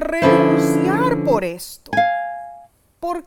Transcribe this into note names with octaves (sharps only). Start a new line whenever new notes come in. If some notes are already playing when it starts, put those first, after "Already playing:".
D3 F3 C#4 E4 B4 C5
F5 G#5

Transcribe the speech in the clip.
renunciar por esto? ¿Por